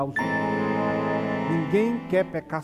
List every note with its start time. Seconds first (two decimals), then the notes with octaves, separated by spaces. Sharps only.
0.16 A2 E3 G#3 C4 A#5 A6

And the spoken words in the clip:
aos outros. Ninguém quer pecar